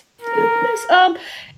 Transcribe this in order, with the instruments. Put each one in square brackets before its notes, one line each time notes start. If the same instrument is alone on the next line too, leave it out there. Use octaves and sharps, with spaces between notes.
[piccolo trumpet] A#4